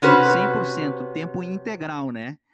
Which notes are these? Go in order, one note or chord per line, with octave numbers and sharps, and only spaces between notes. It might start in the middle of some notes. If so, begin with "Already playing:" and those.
C3 C#4 F#4 B4 C5